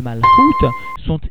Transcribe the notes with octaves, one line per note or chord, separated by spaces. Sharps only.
C6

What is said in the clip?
Malchut sont